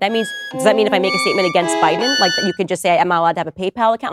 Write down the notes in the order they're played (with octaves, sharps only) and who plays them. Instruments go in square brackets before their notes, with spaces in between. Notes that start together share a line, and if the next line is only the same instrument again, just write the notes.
[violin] G#6
C4
D6 C#7
E4 G#4
F#6 A6